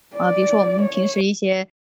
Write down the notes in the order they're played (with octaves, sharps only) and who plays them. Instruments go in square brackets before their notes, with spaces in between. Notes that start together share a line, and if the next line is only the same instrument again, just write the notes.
[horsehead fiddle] D5
C#5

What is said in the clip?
呃，比如说我们平时一些